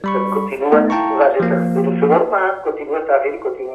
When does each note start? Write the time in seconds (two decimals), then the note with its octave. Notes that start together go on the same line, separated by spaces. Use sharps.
0.04 G3 B5 C#6
0.72 A3 B3 D#4
0.90 E4 F5 G5 A5 A#5 C#6
1.40 F3 A#3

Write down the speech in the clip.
Portanto, continua toda a gente a receber o seu ordenado, continua a haver e continuam